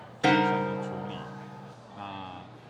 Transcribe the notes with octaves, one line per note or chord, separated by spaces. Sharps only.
C#3 G3 D#4 A#4 C5 F#5